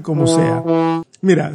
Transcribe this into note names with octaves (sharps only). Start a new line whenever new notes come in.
E3
E3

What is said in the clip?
como sea. Mira,